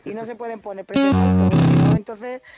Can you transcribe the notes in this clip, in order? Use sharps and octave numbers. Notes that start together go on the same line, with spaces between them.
C#4
F#2
E2 C3 E3